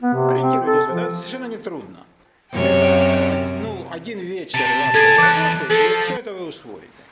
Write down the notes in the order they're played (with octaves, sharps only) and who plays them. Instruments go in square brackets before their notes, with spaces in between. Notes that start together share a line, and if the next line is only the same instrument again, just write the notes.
[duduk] B3
C3
C4
A4
F3
[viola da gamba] F#2 C3 [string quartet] C#5 G5
[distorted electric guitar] C3 [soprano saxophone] A5
[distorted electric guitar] C#4 G#4 [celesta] A4 G#6
[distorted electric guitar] E2 [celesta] D6 F#6
[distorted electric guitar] F3 [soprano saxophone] A4